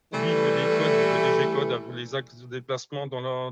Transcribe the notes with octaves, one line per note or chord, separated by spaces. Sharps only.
E3 G3 A3